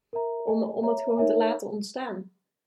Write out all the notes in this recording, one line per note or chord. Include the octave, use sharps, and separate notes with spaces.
A#4 E5 A#5
G#4 D#5 G#5
C#5 E5 A#5
D#4 A#4 C#5 E5 G#5